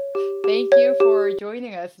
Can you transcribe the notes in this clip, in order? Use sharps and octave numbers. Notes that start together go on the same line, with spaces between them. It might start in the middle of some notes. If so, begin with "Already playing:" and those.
Already playing: C#5
G4
G4
C#5
G4